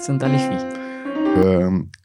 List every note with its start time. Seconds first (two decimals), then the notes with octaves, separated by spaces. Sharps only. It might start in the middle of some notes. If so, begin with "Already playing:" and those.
Already playing: F4
0.25 C4
1.05 C#4
1.15 D#4
1.25 G4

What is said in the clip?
Sunt alifii. Uh,